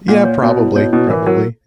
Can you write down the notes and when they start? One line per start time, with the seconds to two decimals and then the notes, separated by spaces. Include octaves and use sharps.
0.08 A#2 F#5
0.25 C#5
0.42 B2 C#5
0.59 E4
0.76 B2 C#5
0.93 B2 E4
1.10 E3 A#4
1.26 F#3 A#4